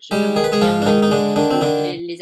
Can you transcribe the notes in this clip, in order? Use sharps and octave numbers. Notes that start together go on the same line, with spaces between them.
G3 G#3 G4
D#3 G#4
B4
G#3 G#4
G#2 F3 F4
D4
G#2 D#3 D#4
D#4
D3 G#3 D4
D3 D#3 D4
C4
D3 D#3 D4